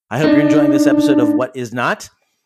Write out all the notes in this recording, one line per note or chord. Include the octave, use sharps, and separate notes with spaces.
D4 D#4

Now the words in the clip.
I hope you're enjoying this episode of What Is Not.